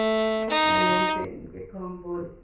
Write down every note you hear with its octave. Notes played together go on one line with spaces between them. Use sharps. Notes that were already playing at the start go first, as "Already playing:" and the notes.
Already playing: A3
D#4